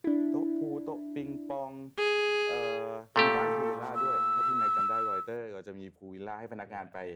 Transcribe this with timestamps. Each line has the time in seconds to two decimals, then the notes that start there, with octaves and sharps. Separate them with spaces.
0.04 D4 E4
1.98 G#4
3.16 A#2 A3 G4 A4
3.95 E6